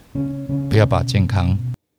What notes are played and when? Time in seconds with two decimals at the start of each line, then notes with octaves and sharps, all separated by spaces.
0.15 C#3 C#4
0.49 C#3 C#4
0.83 B2
1.18 B2
1.52 B2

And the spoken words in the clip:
不要把健康、